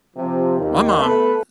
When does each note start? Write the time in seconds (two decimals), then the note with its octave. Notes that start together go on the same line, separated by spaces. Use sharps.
0.16 C3 F3
0.58 D#2
0.99 A3 B3 A4 B4